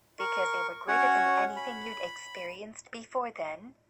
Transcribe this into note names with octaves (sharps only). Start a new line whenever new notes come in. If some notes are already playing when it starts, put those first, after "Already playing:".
A#4 C#6
C#4 F#4 C#5 F#5
B5